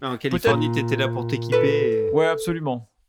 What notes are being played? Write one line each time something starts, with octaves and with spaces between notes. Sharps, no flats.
A#2
A4 B4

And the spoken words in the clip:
En Californie, tu étais là pour t'équiper. et- Ouais, absolument.